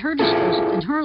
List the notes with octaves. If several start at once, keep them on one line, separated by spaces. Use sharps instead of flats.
E4 F4 G#4 A4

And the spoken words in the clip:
her disposal in her